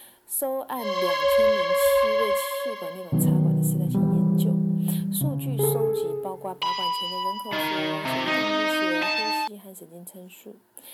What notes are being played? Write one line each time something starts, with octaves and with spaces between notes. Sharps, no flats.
C#5 C6
B2 D#3 F#3 B3
E3 G3
C#3
G#4 A4
B5
D#3
C3
D#4
A5